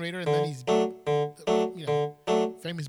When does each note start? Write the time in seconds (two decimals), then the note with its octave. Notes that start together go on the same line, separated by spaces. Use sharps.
0.26 D3
0.68 F#3 A3 D4
1.07 D3
1.47 F#3 A3 D4
1.88 D3
2.27 F#3 A3 D4